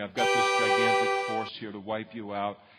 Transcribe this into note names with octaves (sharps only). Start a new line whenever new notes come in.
G4 B4 G5